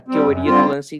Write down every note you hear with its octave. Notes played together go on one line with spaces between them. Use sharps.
G3 C4
F#2
D3 G3 C4 F4